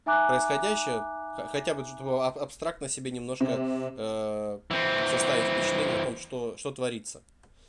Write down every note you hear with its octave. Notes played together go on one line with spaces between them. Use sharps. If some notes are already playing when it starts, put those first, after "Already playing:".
D#4 E5 G#5 A#5 D6 F#6
C3
E3 C4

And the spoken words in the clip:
происходящее, хотя бы чтобы аб- абстрактно себе немножко э, составить впечатление о том, что, что творится.